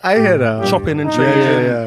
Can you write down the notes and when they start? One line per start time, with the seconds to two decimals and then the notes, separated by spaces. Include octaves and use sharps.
0.15 A2 G4
0.60 G2 G4
1.05 D#4